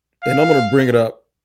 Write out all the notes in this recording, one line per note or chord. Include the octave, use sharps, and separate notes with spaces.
F5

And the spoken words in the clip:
and I'm going to bring it up